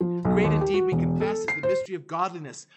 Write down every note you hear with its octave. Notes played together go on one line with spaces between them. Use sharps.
F3
B1
D#2
G4
F#4
E1
A4
C7
C5